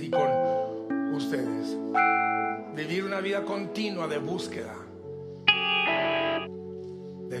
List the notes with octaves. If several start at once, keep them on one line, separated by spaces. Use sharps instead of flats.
C5 G5
C#4
F#5 G5 E6 F#6 C7 D7
G4 G#4
D4 E4 E5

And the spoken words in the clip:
y con ustedes. Vivir una vida continua de búsqueda de